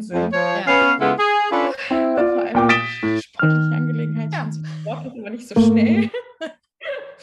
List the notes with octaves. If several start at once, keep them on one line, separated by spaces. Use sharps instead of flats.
F2
F3 C#5
B3 C#4 F5
C#3 G#3 B3 E4 F4 A4
G#4
C#4 D4 F4 A4 B4
C4 E4
F4 D5
A#2 G5 D6
D#6 A6 B6 D7 E7 G7
A2
D#3 F6
G#2 A3 A#3